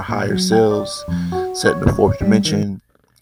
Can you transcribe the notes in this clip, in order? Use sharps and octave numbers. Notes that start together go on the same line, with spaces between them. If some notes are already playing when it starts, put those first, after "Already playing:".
A#2
F#3
G5
D5
F2
F#4
C#5
G3
D#3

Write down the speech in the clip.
higher selves, set in the fourth dimension,